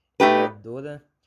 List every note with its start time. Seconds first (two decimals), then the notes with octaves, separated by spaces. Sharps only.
0.20 A3 D#4 G4 B4